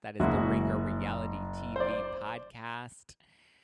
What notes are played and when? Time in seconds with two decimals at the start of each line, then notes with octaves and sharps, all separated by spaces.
0.20 F#1 G#3 E4 F#4
1.76 C5 D5